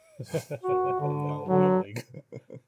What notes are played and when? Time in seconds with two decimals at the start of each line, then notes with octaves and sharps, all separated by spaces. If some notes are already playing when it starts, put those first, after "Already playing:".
0.64 F#4
1.00 D3
1.49 D3 F#3